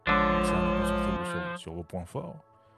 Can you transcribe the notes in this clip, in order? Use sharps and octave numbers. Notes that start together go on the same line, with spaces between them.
A1 D3 F3 G#3 D4 C#5